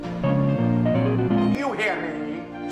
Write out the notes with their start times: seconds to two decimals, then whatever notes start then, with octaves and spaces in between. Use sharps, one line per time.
0.23 C#3 G#3 C#4 C#5
0.58 A#2 F3 A#3
0.86 D#5
0.94 A#2 F#3 C4 C#5
1.05 G#4
1.18 F#4
1.30 A#2 G#3 C4 F4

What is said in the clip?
You hear me?